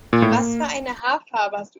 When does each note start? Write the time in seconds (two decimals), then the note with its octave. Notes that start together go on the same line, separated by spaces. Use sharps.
0.13 A#2
0.22 A2
0.32 A#3